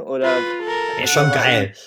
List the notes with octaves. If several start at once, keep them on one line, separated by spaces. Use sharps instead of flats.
F4 B4
A4 A#4
F#5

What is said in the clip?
oder Wäre schon geil.